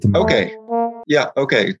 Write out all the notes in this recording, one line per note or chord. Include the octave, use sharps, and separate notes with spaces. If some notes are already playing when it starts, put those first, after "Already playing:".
A3
A#3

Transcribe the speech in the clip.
te maken. Oké, ja, oké.